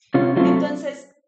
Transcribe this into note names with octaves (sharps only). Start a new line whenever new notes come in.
C3 C#4 F4
F#3 A3 C4 C#4 F4